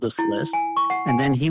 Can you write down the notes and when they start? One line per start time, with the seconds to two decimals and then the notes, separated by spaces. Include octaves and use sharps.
0.19 E4
0.53 G#5
0.77 C#6
0.90 F#5
1.09 G#5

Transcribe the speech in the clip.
this list, and then he